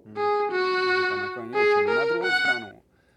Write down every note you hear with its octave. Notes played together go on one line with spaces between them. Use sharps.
G#4
F#4
G#4
A#4
F#5